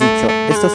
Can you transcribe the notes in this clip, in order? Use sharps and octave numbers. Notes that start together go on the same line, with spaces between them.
A3
A3
A3
G#3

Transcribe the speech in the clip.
dicho, estos